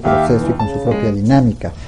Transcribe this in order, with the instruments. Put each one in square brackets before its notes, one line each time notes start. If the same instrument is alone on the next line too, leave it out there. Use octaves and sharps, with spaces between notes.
[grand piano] D#2 [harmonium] G4 E5 F5
[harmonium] G2 E3
[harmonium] C#3 [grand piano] A5
[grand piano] G#3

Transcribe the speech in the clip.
proceso y con su propia dinámica.